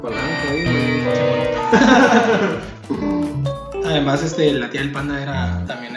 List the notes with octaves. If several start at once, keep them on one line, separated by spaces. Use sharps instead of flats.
C3 D4 A#6 D7
B2 A#4 D#5
C4 D#4 B4 D5
A#3 A5 D#6 F#6
D3 C4 A#4
D4
C#3
C#5
G4
F4
C5
F2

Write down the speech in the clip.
palanca ahí, mañoso. Simón. Además, este, la tía del panda era también